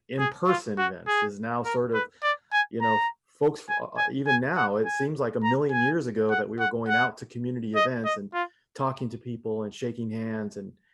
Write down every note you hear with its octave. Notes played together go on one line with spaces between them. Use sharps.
G#4
F4
F#4
G#4
A#4
B4
D5
G#5
A#5
G#5
G#5
G#5
F#5
G#5
A#5
G#5
F#5
F#5
F#5
D#5
D#5
F4